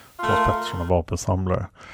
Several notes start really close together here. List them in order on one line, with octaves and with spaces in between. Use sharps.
F4 A3 A#4